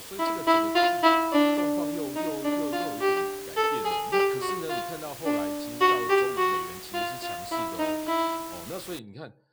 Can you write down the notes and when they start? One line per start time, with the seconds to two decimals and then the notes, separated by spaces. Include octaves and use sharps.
0.19 E4
0.47 E4
0.75 F4
1.03 E4
1.32 D4
2.16 D#4
2.44 D4
2.73 F4
3.01 G4
3.56 A4
3.85 G#4
4.12 G4
4.41 F#4
4.69 F4
5.25 D4
5.81 F#4
6.09 G4
6.37 F#4
6.94 F4
7.22 F4
7.51 E4
7.79 D#4
8.07 E4